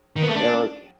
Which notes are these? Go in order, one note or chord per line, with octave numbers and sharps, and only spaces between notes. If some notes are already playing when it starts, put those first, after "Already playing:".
D#3
B3
A3
D4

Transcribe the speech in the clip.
Eric,